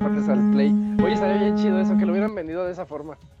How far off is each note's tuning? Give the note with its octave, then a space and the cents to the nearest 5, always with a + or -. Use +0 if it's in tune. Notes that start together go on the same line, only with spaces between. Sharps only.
G#3 +10
G#3 +15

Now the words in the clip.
pones al play. Oye, estaría bien chido eso, que lo hubieran vendido de esa forma.